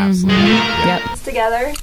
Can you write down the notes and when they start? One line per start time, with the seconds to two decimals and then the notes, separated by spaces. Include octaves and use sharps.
0.29 G#3
0.37 F4
0.45 A3
0.53 A#4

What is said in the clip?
Absolutely. Yeah. Yep, together.